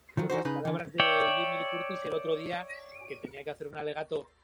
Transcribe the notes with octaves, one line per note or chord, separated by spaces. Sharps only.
D#3 F3 F#3
E3 D#4 F#4 C5
C#3 D#4 B4
D3 E3
C#5 D5 E5 G5